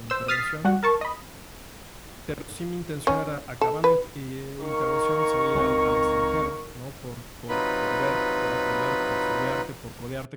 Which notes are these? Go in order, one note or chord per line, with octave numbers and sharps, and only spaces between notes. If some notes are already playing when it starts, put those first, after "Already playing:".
C5 E6
D#6 F6 A6 B6 C7
G3 F#4 F#5
A#4 A5 C#6
D#5 B5
C#4
A4
B4
D#3 A#3 A#5 C#6
C#2 F3 C4
C3 F#3 D#4 F4 B4 B5